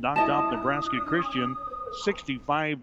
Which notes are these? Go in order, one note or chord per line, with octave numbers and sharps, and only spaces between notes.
E4 D#5 A5 D#6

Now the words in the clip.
knocked off Nebraska Christian 65